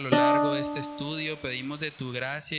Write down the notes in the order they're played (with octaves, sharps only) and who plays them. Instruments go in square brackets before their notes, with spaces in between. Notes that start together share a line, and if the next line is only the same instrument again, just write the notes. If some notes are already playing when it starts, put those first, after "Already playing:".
[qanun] D4 D#5